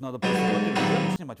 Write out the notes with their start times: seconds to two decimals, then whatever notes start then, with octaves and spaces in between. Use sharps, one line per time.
0.23 G2 F#3 G#3 B3
0.35 D3 F#4
0.48 G#2
0.76 A#2 D#3 F#3 G3 B3 C4